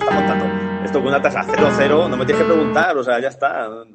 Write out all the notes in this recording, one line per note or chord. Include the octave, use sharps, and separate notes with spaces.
G#4
F#2 D#3 G3 A#3 G4
A4
E2 B2 F#3 G#3 G#4
A3 A4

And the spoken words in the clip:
estás contando? Esto con una tasa 0,0 no me tienes que preguntar, o sea, ya está.